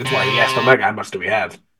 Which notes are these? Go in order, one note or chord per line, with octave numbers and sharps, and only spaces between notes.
C3